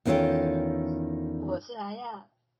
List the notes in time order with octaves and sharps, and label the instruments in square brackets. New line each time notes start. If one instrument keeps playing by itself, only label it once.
[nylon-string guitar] E2 D#3 C#4 F4 A4 G5